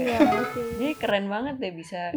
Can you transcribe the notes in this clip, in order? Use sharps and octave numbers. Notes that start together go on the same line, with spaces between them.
C#4
F#5
G#4
B4
A4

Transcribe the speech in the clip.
Iya masih. Jadi keren banget deh bisa Ya.